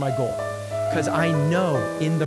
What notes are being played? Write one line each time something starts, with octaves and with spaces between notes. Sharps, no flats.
F5
G#3 E5
G#2
D5
G#2
G#2 E5
F5
D4
E5
G#2
D5
G#3 B4
E3 C5
E3 D5
G#3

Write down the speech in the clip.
my goal? Because I know in the